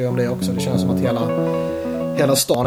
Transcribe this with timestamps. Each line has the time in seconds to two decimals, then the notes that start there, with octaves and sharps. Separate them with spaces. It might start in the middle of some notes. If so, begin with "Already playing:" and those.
0.10 F#3 F#4
0.26 F#2
0.42 F#2
0.58 C#3 A4
0.74 F#2
0.90 F#2
1.05 B3 C#5
1.21 E3 B4
1.29 C#5
1.37 E3
1.47 B4
1.54 E2 C#5
1.69 E2
1.85 B3
1.94 E5
2.00 E3 C#5
2.17 C#4 C#5